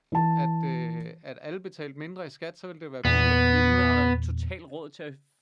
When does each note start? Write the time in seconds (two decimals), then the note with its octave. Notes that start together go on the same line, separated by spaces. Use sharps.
0.12 E3 A5
3.05 E2 A#2 B3